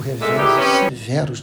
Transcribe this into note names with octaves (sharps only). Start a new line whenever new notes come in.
A#2 D3 G#3 E5
E3 D#4 G4
C3 B3 C#4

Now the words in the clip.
reveses severos